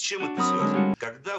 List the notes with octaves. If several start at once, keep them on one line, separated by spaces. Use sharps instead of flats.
D4 F#4
F#3 C4 A#4 B5 D#6
D3 G#3 D4
G3 C#4 F4 F#4